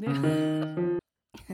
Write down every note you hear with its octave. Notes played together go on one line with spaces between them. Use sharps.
C#3
D#3
F3